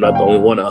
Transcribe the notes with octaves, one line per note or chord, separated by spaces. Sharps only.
F1 F5
G5
F5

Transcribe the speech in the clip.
not the only one. Uh